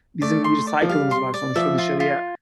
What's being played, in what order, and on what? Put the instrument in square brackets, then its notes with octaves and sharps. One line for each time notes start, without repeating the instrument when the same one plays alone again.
[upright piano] A3 [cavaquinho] D5
[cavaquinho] C6
D5
[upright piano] F3
[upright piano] G3 [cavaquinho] F5
[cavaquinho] C6
D5
[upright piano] F3 [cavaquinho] E5
[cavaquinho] F4
F4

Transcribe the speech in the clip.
Bizim bir cycle'ımız var sonuçta dışarıya